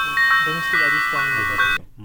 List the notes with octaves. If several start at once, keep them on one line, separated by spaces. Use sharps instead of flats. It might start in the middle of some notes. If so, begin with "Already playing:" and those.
Already playing: C#6 E6 G6
A#6
C#6 E6 G6 A#6
D6 F#6 B6
C#6 F#6
C#6 F#6 G6